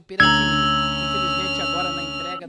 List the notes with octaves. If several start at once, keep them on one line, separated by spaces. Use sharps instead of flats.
D2 C#4 A#5 E6 F6 G#6 F#7